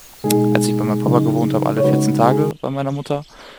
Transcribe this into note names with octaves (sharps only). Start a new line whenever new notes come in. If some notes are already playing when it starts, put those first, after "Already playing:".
B2 G#3 D#4 G#4
C#3 F#3 D#4
C#5
C#3 G#3 D#4 F#4 B4
G#4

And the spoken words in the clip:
als ich bei meinem Papa gewohnt habe, alle 14 Tage bei meiner Mutter.